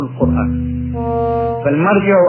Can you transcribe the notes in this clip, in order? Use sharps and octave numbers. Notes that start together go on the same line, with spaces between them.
D#2 B3
A#3